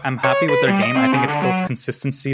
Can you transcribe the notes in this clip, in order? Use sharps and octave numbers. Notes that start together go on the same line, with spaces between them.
C#5
B4
G3
D#5
C4
C#3
D3
F#3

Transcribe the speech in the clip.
I'm happy with their game. I think it's still consistency